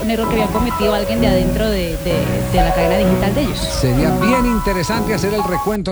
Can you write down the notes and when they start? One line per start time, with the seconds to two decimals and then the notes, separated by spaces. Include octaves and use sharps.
0.23 G#1 F#2 E3 G#3 B5 E6
0.39 F#5 B5
0.54 B5 E6
0.70 B5 E6
0.81 B4 E5
0.93 C#5
1.06 C#5
1.16 E1 E2 B2 C#5
2.10 B1 B2 F#3 C#5
2.57 C#5 F#5
2.69 C#5 F#5
2.81 B4 E5
2.93 C#5
3.04 B1 B2 F#3
3.97 B1 B2 F#3 C#5
4.09 C#5 F#5
4.21 C#6 F#6
4.33 B5 E6
4.92 G#1 G#2 E3 G#3
5.38 G#5 C#6
5.53 G#5 C#6